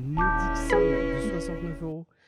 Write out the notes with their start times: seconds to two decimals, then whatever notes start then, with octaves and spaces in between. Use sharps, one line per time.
0.17 D#1 C#4 E4 A5 D6 G6
0.70 G#4 B4 B5